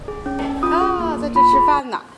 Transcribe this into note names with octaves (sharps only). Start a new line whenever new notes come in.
G#4
C#4
C#4
F4 D#6
G#4
A#3
A#3
F4 B5
G#4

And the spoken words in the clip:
啊，在这吃饭呢。